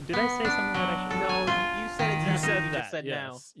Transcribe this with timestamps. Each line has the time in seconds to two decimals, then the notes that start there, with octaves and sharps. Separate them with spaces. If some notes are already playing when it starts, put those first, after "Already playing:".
0.13 B3
0.45 D4
0.74 F#3
1.10 A4
1.29 G#5
1.47 F4
1.99 D#3
2.43 D#4